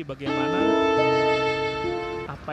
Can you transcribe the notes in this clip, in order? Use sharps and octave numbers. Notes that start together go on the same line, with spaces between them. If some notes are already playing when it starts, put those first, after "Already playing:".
C#4 D#4 A4
C#4 E4 A#4
C3 D#5
F4